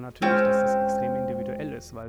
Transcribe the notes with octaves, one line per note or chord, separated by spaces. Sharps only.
G#3 C4 C#4 F4 C5 G5